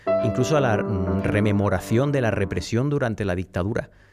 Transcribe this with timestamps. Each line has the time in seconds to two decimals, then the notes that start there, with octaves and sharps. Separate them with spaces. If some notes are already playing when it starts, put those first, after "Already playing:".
0.07 G2 E5
0.23 G2
0.40 G3
0.57 G2
0.73 G3
0.90 G3
1.07 G2
1.24 D3